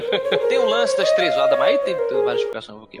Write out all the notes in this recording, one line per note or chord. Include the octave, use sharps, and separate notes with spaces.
A#4
C5
C#5
G#4
A#4
C5
C#5
C#5
C#5
D#5
F5
D#5
C#5
C5
A#4
G#4
A#4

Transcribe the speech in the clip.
Tem um lance das três horas da manhã, aí tem, tem várias explicações por quê.